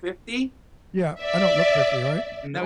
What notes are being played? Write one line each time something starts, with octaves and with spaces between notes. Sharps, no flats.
D5 E5